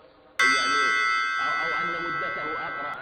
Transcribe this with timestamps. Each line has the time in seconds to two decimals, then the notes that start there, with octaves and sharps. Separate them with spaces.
0.39 C#6 E6 F#6 G6 B6 C7